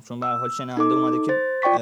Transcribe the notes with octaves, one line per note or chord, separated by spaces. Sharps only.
E6
D#4 A4 D6
C5 A6
F4 D5 G5 C#6 B6